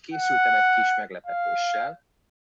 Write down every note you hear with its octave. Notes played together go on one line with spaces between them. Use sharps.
F#5
F5